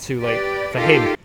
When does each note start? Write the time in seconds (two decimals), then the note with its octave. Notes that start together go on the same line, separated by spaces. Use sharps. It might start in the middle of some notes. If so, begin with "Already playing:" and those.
0.21 G4 B4 D5
0.75 D#4 F4 G4 A4 A#4